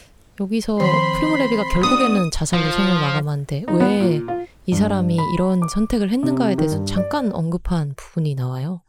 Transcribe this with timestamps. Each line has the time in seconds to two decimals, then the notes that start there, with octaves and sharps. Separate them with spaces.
0.80 D#3 F3 C4 C5 B5 C6
1.83 B3 D4 F#4 D#6
2.54 F3
3.68 D#4
3.80 B3
4.00 A#2
4.28 F4
4.72 G2
5.18 B5
5.62 D6
6.23 C3
6.58 D#3
6.71 G2
6.97 D5